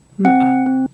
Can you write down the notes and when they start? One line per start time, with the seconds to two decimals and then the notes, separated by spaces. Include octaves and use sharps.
0.25 C4 F#5
0.66 C4